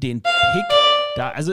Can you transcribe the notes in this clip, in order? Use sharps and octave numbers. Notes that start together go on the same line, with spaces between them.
F5
D5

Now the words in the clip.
den Pick da, also